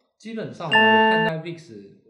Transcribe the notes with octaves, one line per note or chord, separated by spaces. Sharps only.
A3 A5 A6 F7